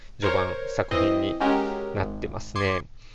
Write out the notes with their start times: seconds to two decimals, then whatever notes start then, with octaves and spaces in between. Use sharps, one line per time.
0.22 A#4 C5 C#5
0.91 E3 C4 D#5
1.40 G#3 C#4 F#4 G4 A#4
1.96 G#1
2.55 C6 D6 G#6 C7 C#7